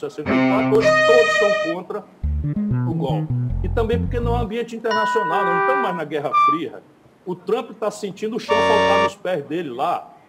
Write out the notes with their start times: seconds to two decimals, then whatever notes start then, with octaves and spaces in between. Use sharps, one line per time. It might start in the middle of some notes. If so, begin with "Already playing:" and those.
0.25 C3
0.82 D#5
2.23 D2
2.44 D3
2.56 G#3
2.71 B2
2.91 E3
3.09 D#3
3.30 B2
3.50 F1
3.93 F2
4.06 F#1
4.23 A1
4.91 B5 F#6 A#6
5.32 G4
6.33 D6
8.49 F#2 D5 A#5 C#6 D6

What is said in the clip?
64, hoje todos são contra o golpe. E também porque não há ambiente internacional, nós não estamos mais na Guerra Fria. O Trump está sentindo o chão faltar nos pés dele lá.